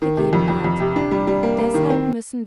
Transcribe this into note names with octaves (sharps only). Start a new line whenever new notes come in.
D#3
C3
F2
F2
F2
C3
D4
G3
G3
A#3
A#3
D#3
C4